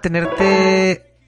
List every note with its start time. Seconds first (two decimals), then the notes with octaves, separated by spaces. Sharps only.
0.25 E4 C#5
0.32 B4
0.40 A4 C#5
0.50 G#3